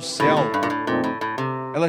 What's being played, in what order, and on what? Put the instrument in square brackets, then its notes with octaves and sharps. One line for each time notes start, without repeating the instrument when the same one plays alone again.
[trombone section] C2 C3 D#3 A#3 [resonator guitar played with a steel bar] A2
[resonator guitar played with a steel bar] A2
G2
A#2
A2
[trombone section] F2 D3 A3 C4 D#4 [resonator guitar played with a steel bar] A#2
[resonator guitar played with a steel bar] A2
A2
C3